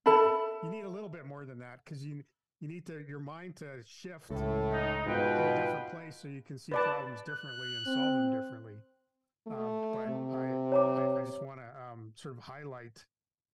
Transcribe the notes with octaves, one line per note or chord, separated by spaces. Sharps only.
A4 E5 A5 B5
C#2 A2 A4
D#4
G#2 B2 F4 B4 G5
B4 D5 A5
F#6
C4
A3
C3
C#5 A#5 D6